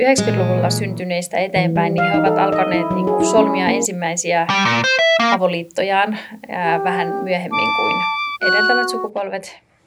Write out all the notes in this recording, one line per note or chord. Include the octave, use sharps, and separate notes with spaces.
A#2 E3 G#3
E3
G3
F5
D#4
A4
D#5
E4
F#3
G#4
E4
C#4
A#3
G3
A#2
C5
E5
A#3
G4
A5 D6
F#4 F#6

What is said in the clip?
90-luvulla syntyneistä eteenpäin, niin he ovat alkaneet niin kuin solmia ensimmäisiä avoliittojaan ää, vähän myöhemmin kuin edeltävät sukupolvet.